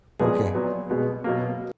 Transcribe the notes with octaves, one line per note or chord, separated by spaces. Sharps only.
A#2 F3 G#3 B3 G#4
A#2 F#3 B3
B2 G#3 B3
B2 F#3 A#3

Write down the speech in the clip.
¿Por qué?